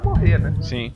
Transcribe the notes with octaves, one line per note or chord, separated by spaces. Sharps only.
A2
D#3
G#2
D3